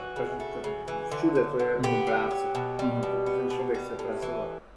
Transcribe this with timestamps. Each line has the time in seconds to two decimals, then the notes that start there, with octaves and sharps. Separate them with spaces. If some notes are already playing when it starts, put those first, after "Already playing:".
Already playing: E3 F#4
0.16 C#3
0.40 A3
0.64 C#3
0.88 E3
1.12 D3
1.35 F#3
1.59 D3
1.83 B3 G4
2.07 D3
2.31 F#3
2.55 B2
2.79 G3
3.03 B2
3.26 B3
3.50 B2
3.75 G3
3.99 A2
4.22 E3